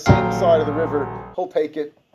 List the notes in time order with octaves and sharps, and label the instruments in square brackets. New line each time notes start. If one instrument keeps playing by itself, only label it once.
[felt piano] D#1 F#3 [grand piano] A#1 G5 A#5 [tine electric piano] F5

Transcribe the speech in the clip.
same side of the river, he'll take it.